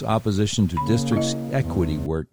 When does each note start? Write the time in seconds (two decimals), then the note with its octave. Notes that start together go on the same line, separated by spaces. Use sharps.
0.77 C#3 A#3 B5
1.12 E4 D#5
1.61 E2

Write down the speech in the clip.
opposition to district's equity work